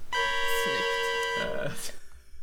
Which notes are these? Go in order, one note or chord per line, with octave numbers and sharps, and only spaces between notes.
A#4 C#5 B5 G6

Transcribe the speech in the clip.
Snyggt. Eh,